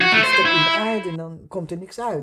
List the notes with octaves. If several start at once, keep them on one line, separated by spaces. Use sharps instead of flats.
F#4
A3
C5
C5
E4